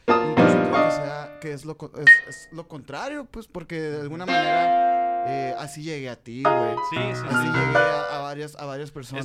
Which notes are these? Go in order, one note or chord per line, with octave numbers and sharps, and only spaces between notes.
A#3 F4 A5 D#6
G2 A#2 F3 B3 D4 D#4
D4 D#5 F5 C#6
A#6
A#3 C4 F4
F4 G#4 D#5 A#5 D#6
B5
B1
B2 F6
C2
B4 D5 F5 F#6